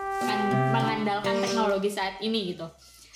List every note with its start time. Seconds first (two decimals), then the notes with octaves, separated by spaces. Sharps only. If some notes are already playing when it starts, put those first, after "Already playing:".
Already playing: G4
0.21 B2
0.51 C3
0.80 D3
1.24 G3
1.47 G3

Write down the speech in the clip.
ngan- mengandalkan teknologi saat ini gitu.